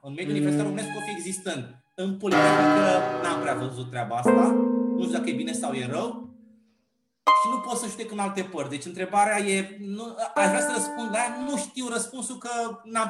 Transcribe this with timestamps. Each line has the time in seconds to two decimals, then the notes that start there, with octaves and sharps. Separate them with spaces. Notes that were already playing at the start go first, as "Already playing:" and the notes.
0.20 D3
0.79 G#5
2.31 G2 B2 D#3
4.25 A3 B3 A#4 C5
7.27 D#5 C6
10.36 D4